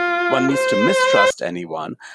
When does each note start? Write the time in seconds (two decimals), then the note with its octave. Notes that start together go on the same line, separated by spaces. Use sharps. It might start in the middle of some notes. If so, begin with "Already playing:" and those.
Already playing: F4
0.52 C5